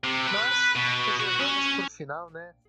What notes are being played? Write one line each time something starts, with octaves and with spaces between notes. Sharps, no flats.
C3
B4
B2
F#4
C#4